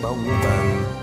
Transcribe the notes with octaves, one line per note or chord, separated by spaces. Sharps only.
F2 G#2 F3 G4 C#5 E5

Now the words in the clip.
bông bần,